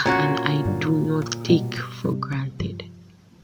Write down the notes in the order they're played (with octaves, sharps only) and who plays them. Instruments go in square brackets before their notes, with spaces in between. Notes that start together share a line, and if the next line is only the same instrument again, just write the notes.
[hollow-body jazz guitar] A#2 C#4 F#4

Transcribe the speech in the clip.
and I do not take for granted.